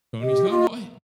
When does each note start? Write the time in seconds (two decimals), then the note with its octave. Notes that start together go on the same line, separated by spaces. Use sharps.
0.21 G4 D#5
0.50 F4